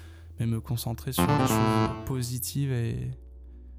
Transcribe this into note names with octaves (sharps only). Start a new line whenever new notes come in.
F2
D3
C3
A2